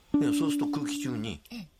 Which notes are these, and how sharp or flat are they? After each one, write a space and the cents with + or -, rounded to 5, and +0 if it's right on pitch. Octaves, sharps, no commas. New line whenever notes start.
D4 -20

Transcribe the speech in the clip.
やそうすると空気中に